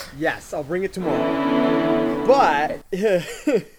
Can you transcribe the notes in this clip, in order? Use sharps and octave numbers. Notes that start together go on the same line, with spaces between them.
D3 E3 B3 C#4 E4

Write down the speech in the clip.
yes, I'll bring it tomorrow. But